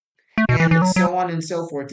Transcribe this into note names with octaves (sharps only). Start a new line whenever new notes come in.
A3
B2
E3
E3
F#3
F#3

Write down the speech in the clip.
And so on and so forth.